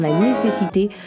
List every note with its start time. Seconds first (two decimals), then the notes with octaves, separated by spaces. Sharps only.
0.07 G#2 E3 G#3 E4
0.20 D#4
0.33 C#4
0.46 C4